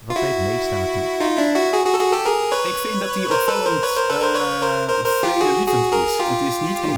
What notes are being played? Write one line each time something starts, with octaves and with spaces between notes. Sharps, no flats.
F4
E4 F#4
D#4 F4
D4 E4
E4 F#4
F#4 G#4
F#4 G#4
A4
F#4 G#4
G4 A4
G#4 A#4
B4 C#5
A#4 C5
A4 B4
A#4 C5
B4 C#5
A#4 C5
A4 B4
A#4 C5
B4 C#5
A#4 C5
A#4 C5
A#4 C5
F4 G4
F#4 G#4
F#4 G#4
G#4 A#4
F4 G4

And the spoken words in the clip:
Wat ben je het meest aan het doen? Ik vind dat die opvallend uh, vredelievend is. Het is niet een oh.